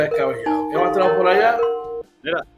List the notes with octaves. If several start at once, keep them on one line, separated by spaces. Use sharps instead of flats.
A#4 E5
D#4 G#5
G4 A4 D#5 F5 C6
A#4 C#5 D#5 G5 C6
F#5
A#4 C6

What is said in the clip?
descabellado. ¿Qué más tenemos por allá? Mira,